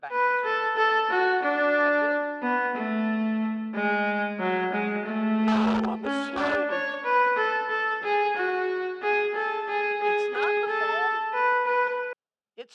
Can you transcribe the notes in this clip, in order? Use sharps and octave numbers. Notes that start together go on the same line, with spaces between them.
B4
A4
A4
F#4
D4
B3
A3
G#3
F#3
G#3
A3
C#4
D4
C#5
B4
A4
A4
G#4
F#4
G#4
A4
G#4
G#4
G#4
A4
B4
B4